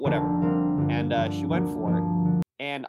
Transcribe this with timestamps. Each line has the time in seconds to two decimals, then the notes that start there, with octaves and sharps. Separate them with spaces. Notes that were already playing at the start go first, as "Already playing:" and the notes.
0.04 F1 F2 D3 A#3 G4
0.41 D3 G3 C4 A#4 F5
0.77 G2 D3 A#3 F4
1.14 G2 D3 F3
1.49 D2 D3 F3 A#3
1.85 G2 F3 A#3 F4
2.25 D3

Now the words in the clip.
Whatever." And uh, she went for it, and